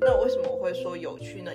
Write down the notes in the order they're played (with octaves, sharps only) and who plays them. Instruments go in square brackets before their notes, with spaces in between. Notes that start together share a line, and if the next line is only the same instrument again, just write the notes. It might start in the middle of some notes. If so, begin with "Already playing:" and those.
[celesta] B4 C5